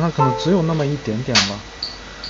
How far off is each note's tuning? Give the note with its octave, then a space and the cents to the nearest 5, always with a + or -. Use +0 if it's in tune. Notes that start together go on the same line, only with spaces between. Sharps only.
A4 +0 C5 +0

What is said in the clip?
它可能只有那么一点点吧，